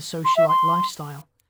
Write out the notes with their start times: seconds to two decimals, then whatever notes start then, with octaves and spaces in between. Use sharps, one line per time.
0.25 C6
0.36 E5
0.48 C6